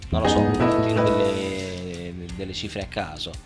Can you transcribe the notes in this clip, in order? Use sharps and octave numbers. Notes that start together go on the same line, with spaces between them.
E2
F#2 B3 D#4 G#4 D#5
G#2
A2
B2 A3 E4 B4 D#5
A2
A3 E4 B4 D#5